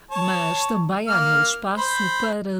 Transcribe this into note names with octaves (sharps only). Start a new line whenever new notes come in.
C#5 A5
A#3 F6
C5 B5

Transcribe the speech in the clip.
mas também há nele espaço para